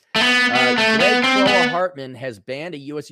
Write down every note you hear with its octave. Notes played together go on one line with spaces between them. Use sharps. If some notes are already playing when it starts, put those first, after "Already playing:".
A3
B3
B3
A3
B3
C4
B3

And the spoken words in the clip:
Uh, Greg Kroah Hartman has banned a U.S.